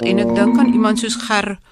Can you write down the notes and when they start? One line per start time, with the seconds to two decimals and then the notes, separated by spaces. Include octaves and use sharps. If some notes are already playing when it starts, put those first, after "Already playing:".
Already playing: A#2
0.29 A#3
0.38 B3
0.47 A#3
0.65 B3